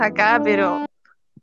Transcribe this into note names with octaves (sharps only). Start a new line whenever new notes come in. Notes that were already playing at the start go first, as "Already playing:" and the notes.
Already playing: F#2 E3 B3
A2 A3 D4